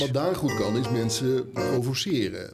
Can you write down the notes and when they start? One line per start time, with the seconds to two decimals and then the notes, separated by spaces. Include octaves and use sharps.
0.48 A2 G4 A#5 B5
0.84 A#3
1.56 F#2 A#2 A#3 D4 C5 C7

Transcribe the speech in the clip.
Wat daar goed kan, is mensen provoceren.